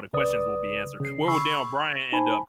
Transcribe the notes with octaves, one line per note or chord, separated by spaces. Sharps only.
B1 C#3 B4 D5 D#6
C#3 C7
B5 C#6 E6
D#4 C5 G#5 A5 B5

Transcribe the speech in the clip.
the questions will be answered. Where will Daniel Bryan end up?